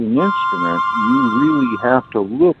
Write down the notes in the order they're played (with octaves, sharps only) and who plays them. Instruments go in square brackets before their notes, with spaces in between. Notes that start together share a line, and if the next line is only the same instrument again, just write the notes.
[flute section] C6 D6 F6